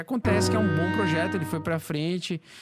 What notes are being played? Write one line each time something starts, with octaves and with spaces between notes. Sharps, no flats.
G2 B2 F#3 B3 D#4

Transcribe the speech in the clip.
Acontece que é um bom projeto, ele foi pra frente,